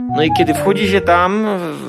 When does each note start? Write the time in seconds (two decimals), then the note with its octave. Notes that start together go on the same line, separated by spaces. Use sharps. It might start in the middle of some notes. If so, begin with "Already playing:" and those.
Already playing: B3
0.09 B2 F#5
0.28 F#2 G#5
0.37 F#5
0.47 D3 F5
0.57 D5
0.65 G#3 A#4
0.84 F#2
1.04 F2